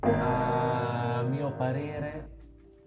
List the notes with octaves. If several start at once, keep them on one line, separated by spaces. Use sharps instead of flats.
G#1 A#3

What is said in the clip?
A mio parere